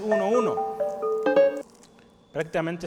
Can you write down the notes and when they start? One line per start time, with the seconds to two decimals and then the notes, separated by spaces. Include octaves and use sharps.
0.12 E5
0.34 A4
0.57 G5
0.80 D5
1.02 A4
1.26 D4 C5
1.36 C#5